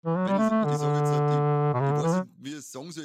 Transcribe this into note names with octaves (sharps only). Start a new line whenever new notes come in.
E3
F#3
G3
A3
A3
D3
D3
B2
C#3
D3
E3
F#3